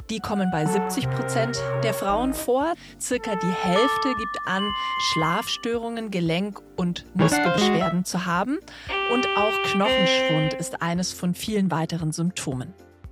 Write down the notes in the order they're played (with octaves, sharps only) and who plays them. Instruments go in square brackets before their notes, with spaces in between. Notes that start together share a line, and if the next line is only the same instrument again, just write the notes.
[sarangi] F#5
[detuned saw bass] F#3 [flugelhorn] A4
[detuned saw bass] C3 [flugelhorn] C4 [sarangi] A#4
[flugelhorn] C#5
[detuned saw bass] A1 [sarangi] D#4
[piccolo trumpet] A4
[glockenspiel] D6 A6
[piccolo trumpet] C6 [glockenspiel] F#7
[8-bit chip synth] D#3 E3 C#5
D4 F#5 C7
C5 F5
G#3 F#4
E5
[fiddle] G4
C4